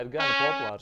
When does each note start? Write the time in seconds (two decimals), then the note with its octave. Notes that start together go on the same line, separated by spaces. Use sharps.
0.19 C#4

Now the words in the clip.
ir gana populāra